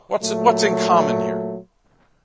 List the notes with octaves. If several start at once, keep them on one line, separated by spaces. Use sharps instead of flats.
A#2 F#3 A3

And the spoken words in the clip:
What's, what's in common here?